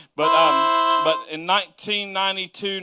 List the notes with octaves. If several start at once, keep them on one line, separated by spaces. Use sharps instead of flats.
E4 C5 C6